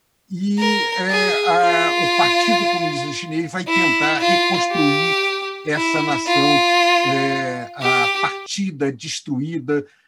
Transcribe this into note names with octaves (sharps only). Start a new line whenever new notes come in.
A#4
G#4
F4
E4
F4
G4
E4
F4
G4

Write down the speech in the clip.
E é, a, o Partido Comunista Chinês vai tentar reconstruir essa nação é, a partida destruída.